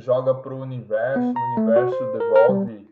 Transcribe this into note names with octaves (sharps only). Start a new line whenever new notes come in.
B3
A#5
A3
F#4
C5
A#4
A#4
G3